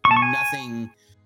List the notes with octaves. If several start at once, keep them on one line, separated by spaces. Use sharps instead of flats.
C#6
A5
C#6
G#5